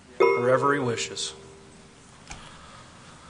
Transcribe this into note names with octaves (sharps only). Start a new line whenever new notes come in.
G4 A#4 B5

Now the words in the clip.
wherever he wishes.